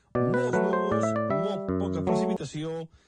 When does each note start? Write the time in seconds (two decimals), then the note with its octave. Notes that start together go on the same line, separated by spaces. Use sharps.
0.15 B2 D5
0.34 B4
0.53 F#3 A3 B4
0.73 C5
0.92 A2 D5
1.03 E5
1.16 D5
1.30 G3 E5
1.69 F#2
2.07 F#3 A3